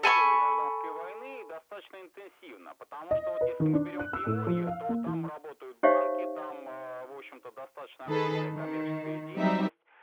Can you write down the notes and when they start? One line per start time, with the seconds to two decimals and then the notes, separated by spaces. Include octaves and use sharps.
0.03 A4 G#5 B5 C#6
3.11 D#5
3.41 B4
3.60 D#3
3.74 D4
3.99 F#6
4.13 E6
4.27 A2
4.47 F3
4.67 F5
4.89 A#3
5.06 E3
5.83 D#4 G4 C5 C#5 E5 F5
8.07 D#3 D#4 G#4 A4 B4
8.54 D#3
9.37 F#3 G3 C4 D#4 E5